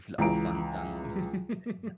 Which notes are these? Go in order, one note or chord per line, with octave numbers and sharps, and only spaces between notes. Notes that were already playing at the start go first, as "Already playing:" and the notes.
C#2 E3 A#5 D7